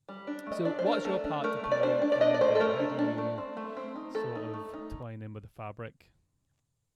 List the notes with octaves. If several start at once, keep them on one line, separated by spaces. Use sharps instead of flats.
G3
D4
A3
D#5
D4 D5
C5
D4
A#4
A3 A4
D4
A3 A#4
A3
D5
D4 C5
D4
D5
D4 D#5
D5
A3 C5
A4
A3 A#4
D4
D4
A3
C4
A3
C4
D#4
A3 A4
D#4
A3
D#4